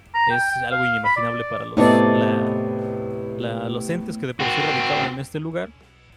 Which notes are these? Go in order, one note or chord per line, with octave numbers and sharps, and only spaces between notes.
A#5
G5
G5
F5
B5
D5
A2 C3 A3 B3 D#4 C#5 D5
C4 F#4